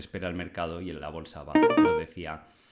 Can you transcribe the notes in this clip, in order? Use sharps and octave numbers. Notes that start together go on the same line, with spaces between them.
D#4
A#4
D5
D#4
A#4